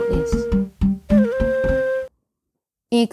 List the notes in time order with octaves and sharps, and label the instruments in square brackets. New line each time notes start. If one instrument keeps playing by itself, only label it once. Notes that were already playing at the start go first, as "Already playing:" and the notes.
Already playing: [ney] A#4
[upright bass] C4
A#3
G3
G3
[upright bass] G#3 [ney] D5
[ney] C5
A#4
C5
[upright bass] A#3
D4
C4